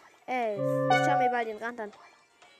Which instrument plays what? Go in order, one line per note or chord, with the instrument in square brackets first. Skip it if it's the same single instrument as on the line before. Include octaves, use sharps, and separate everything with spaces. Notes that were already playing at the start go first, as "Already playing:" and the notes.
[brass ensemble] C#3 C5 D5
[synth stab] F#5